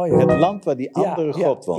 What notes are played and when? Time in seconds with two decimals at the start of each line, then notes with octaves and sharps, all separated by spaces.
0.11 D#3 F#3 B3
0.29 D#5